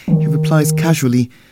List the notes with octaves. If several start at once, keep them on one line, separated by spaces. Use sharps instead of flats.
D#3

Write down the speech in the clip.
he replies casually,